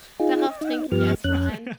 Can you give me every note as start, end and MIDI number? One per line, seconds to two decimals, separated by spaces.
0.20 0.47 63
0.20 0.47 65
0.20 0.47 68
0.61 0.86 63
0.92 1.15 43
0.92 1.15 53
0.92 1.15 59
0.92 1.15 67
0.92 1.15 89
1.24 1.50 41
1.24 1.50 61
1.24 1.50 90